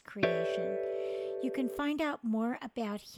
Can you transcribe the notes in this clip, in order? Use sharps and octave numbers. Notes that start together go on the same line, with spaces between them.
G4 A4 B4 C#5 D5 E5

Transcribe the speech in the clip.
creation. You can find out more about